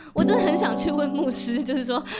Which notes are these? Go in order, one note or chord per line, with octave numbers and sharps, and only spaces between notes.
G3 B3 C#4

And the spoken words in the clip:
我真的很想去问牧师，就是说